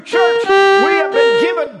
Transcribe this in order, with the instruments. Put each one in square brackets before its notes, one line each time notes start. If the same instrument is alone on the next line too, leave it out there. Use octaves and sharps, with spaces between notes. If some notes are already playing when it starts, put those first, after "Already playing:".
[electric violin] A#4
G4
A#4